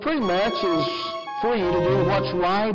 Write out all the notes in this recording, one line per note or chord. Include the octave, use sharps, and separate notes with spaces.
C#6
E5
G#5
G#1 D#4 C5
C3